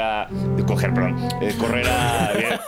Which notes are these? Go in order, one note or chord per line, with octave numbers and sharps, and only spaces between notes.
F2 C3 G3
B3
B3
F#2 C#3 A#3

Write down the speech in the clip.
a. de coger, perdón. Eh, correr a.